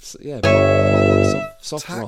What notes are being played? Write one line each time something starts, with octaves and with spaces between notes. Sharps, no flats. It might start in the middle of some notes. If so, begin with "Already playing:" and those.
G1 G2 C#5 E5 G#5